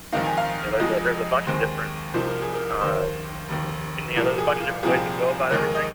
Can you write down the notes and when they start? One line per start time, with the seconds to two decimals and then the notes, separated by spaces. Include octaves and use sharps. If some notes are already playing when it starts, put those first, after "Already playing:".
0.12 A#1 G#2 D#3 C4 D#4 F5
0.25 G#5
0.38 F5
0.80 F1 F2 F3 G#3 D#5
1.47 D#2 D#3 G#3 C4 C5
2.14 C2 C3 F3 A#3 D#4 C5
2.28 A#4
2.42 G#4
2.55 A#4
2.81 D#2 D#3 A#3 C5
3.49 F1 D#2 D#3
4.16 C2 A#2 F3 A#3
4.38 G#4
4.61 F4
4.83 C2 A#2 F3 C4 D#4 G#4
5.50 F1 D#2 D#3 G#3 D#4 A#4
5.75 D#5